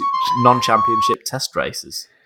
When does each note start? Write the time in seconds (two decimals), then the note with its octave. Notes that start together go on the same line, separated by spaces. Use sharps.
0.01 C#6
0.12 C6
0.23 B5
0.36 C6
0.72 C#6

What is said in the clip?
non championship test races?